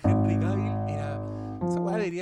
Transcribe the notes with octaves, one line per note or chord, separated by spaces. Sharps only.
G#1
F3